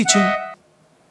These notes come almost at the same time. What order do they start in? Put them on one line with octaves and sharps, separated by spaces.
F#5 E5 D#5